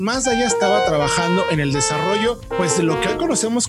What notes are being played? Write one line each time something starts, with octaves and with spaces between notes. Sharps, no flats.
G5
A#4
F#5
C5
A#4
A4
C4 A#4
A4
A#3 F#4
D#4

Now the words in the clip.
Mazda ya estaba trabajando en el desarrollo pues de lo que hoy conocemos